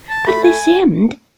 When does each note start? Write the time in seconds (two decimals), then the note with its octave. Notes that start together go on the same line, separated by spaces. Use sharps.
0.10 A5
0.27 A3 B5
0.44 G#5